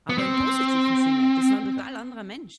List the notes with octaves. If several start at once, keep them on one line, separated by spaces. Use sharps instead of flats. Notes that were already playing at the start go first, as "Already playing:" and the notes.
B3
C4